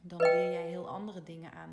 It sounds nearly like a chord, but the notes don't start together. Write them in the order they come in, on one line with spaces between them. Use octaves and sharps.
B4 D#5 G5